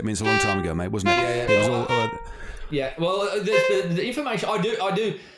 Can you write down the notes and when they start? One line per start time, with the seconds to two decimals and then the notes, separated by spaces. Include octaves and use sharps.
0.25 G4
1.06 F4
1.48 C5
1.89 A#4
3.53 C5